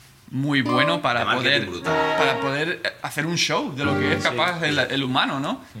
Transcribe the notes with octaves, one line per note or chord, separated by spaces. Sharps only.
B3 D4 D5 C6
B2 D#3 C#4 A#4 A#5
G2 D3 A#3 D4 G4 C#5 F6